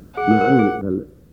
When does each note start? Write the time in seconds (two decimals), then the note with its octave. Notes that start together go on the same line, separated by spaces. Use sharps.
0.17 G#4 F#5
0.31 A#4
0.41 A#4
0.44 C5
0.59 G#4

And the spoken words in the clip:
ما عمل بل